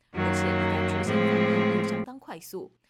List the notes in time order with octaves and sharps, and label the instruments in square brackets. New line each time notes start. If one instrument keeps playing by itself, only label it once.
[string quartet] F#2 D#3 F#3 A#3
A2 F3 G#3 C4